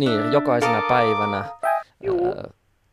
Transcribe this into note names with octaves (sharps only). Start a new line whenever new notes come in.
D4 E5
A4 A#4 F5 A#5 D6 D#6
D#5 E5 G5 G#5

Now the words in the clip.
Niin, jokaisena päivänä Juu.